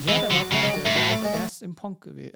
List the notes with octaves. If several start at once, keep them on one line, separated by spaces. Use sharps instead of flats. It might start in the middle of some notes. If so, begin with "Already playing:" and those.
E3 G#3
D3 F#3
C#3 F#3
G#3
F#3
G#2 A3
A2 F#3
A3
G#3
A3